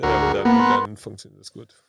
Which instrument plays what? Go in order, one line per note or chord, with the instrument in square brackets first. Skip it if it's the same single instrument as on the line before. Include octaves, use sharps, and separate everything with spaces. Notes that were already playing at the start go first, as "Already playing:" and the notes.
[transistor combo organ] D2 F#4 A#4
[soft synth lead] G#4
[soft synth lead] A#3 [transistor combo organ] B3 A#4 F#5
[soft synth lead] C6